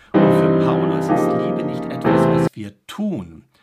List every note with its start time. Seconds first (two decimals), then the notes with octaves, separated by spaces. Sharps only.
0.14 G2 E3 G3 C4 D#4
1.09 C#3 F3 A#3 D#4 G4
2.04 E2 C3 E3 A3 C4